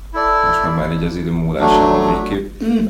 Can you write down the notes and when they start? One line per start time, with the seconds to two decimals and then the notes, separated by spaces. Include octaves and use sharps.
0.14 E4 A4 D5
1.59 F#3 A3 D4